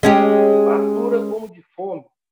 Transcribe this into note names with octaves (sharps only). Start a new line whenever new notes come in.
G#3 C#4 G4